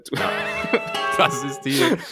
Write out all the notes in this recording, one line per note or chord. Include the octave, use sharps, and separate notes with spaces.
D#3 G#3 D4 E5
G4 G#4 C#5